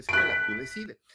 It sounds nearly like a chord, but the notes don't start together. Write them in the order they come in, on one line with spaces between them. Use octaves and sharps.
D7 F#6 B6